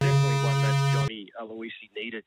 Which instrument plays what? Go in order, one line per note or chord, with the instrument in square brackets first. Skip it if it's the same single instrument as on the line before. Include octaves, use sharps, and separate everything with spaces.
[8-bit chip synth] C#3